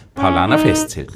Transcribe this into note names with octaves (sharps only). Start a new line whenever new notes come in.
C#4
D#4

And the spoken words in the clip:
Paulaner Festzelt.